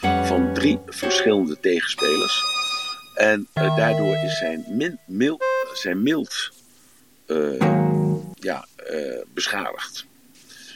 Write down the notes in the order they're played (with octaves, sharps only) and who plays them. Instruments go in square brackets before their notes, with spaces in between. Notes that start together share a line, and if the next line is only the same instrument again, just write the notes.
[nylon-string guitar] F2 G3 C#4 B4 F#5
F#4 G4 C5 C#5
[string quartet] D#6
[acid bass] D#3 [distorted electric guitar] E5
[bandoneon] C5
[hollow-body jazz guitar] G#2 D#3 F#3 A#3